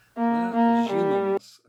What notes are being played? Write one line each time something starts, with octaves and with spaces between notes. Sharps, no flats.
A#3
A#3
G3